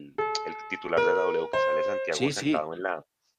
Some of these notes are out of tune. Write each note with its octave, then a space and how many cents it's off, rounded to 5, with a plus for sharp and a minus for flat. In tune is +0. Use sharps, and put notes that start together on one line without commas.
A4 -35
A#4 +35
C5 +20